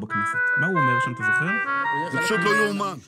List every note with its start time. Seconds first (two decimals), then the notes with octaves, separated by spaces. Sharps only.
0.10 E4
0.33 B4
0.75 C5
1.21 F#4
1.47 G4
1.66 C#4
1.84 A#5
2.14 A#4
2.32 G4
2.49 C#5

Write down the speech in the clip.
בכנסת. מה הוא אומר שם, אתה זוכר? זה פשוט לא יאומן.